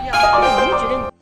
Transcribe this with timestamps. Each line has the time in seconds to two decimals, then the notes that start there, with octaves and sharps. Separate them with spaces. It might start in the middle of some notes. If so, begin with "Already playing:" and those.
Already playing: G5
0.13 F5 G#5 F6
0.23 D#5 D#6
0.33 D5 D6
0.42 C5 G5 C6
0.57 C5 C6
0.72 D5 D6